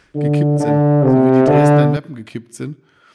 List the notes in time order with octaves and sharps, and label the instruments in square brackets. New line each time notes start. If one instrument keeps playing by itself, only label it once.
[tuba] D3
D3
C3
D3